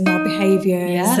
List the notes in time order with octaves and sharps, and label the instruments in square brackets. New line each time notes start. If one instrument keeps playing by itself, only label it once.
[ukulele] D#4